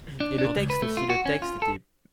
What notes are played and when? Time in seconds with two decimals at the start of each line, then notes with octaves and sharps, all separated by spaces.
0.20 D4
0.38 D4
0.56 C#2
0.70 B4
0.82 A3
0.97 F4
1.10 F#4
1.26 C#4
1.42 F4
1.62 A4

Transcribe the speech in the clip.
Et le en tout- texte aussi, le texte était,